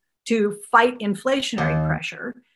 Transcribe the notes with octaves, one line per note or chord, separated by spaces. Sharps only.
D#2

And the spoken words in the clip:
to fight inflationary pressure,